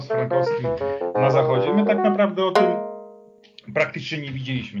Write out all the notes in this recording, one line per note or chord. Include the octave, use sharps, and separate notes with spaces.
A3
F3
A#4
E3
C#3
F2
G#2
D#3
G2
D3
F#2
F#4
G#3 A#3